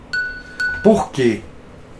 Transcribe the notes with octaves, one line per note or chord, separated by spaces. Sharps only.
F#6
F#6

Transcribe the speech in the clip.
Por quê?